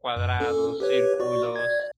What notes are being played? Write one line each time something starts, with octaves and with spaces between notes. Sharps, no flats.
F#2
C#4 A4
G4 B4 C#5
F#4 D5 C#6
D5 G#6